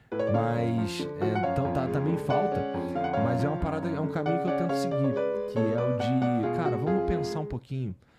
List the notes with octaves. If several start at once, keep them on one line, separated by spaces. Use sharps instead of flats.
A2 B4
C#5
D5
D3 C#5 F5
F#2
F3
D3
F3 F#4
F#5
F#2 C#5 F5
F2
G#3
D3
G#3 D5 F#5
C#4
F2
D3 F5
F#5
F#2 C#5 F5
F3
F#2
F#2
D3
C#3 D5 F#5
C#4 D5 F#5
C#3 C#5 F5
C#3 D5
C#5
G#3 B4 D5
G#3
B2 A4 C#5
B2 B4 D5
B2 D5 F#5
B2 D5 F#5
B2 F4 G#4
G#3 F#4
F2 F4 G#4
G#3
G#3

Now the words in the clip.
mas é, tá, também falta. Mas é uma parada, é um caminho que eu tento seguir, que é o de, cara, vamos pensar um pouquinho.